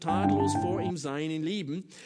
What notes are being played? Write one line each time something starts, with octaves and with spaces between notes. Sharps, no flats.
G2 G5
D3 G5
D3 A5
A2 G5
A2